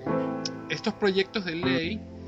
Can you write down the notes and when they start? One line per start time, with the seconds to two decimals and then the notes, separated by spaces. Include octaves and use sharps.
0.06 E3 A3 C4
1.63 C3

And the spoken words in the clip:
estos proyectos de ley,